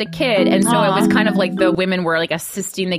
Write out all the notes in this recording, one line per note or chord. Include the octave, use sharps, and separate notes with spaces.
E3
G3 B3 E4 G#4
E3
G3 B3 E4 G#4
F#3
E4 G4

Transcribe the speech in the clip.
a kid, and so it was kind of like the women were like assisting the